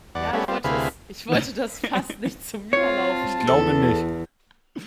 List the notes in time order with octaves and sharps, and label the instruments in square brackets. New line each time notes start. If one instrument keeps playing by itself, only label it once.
[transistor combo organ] E2 D5 F#5
G3 A3 B3 C#4
G3 C4 F4
D2 C3 E4 G#4 B4 F5
[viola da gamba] C4 F4 [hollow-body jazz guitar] C#5
[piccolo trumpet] A5
[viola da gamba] E2 [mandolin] A4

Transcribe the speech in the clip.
Ja, ich wollte das, ich wollte das fast nicht zum Überlaufen Ich bringen. glaube nicht.